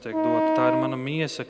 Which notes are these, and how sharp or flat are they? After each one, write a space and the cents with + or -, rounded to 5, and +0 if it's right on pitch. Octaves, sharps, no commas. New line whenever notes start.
D#4 +25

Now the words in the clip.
tiek dota. Tā ir mana miesa,